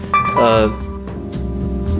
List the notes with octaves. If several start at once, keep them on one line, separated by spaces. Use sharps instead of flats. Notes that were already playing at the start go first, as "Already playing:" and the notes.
D6
D6
B5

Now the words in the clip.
呃